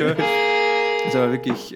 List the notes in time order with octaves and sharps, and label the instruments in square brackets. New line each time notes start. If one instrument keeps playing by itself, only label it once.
[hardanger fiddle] A#3 G#4